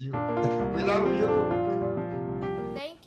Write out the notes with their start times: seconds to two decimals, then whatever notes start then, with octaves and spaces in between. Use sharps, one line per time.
0.13 A#2 D4
0.29 A#3
0.37 F4
0.44 A#3
0.59 C2
0.74 C2
0.82 F4
0.90 G3
1.05 F3 C4
1.20 A#2
1.28 D4
1.35 F3
1.51 A#2 F4
1.66 G3
1.81 A#2
1.97 F3
2.12 C3
2.27 C2
2.42 F3 G4
2.58 A#3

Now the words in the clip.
you. We love you. Thank